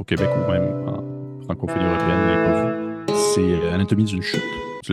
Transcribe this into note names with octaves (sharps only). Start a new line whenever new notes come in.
C3 D4 B4
E3
A2
G#3
B4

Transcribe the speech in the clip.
au Québec ou même en francophonie européenne, ne l'avaient pas vu. C'est Anatomie d'une chute. Tu